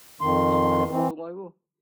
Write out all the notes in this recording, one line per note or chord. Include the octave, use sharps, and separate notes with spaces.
F2 D#3 C6
E3 C4